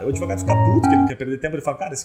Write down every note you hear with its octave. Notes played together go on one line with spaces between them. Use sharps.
F#2
A2 C#5 A#5
C#4 F#5 G5